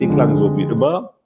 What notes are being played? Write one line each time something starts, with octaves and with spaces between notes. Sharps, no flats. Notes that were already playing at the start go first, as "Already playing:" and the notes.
Already playing: F2 F3 G#3
D3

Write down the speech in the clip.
Die klang so wie immer.